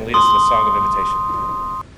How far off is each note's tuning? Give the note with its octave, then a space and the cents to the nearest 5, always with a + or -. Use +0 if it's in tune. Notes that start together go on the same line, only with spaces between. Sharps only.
C6 +0 D#6 +0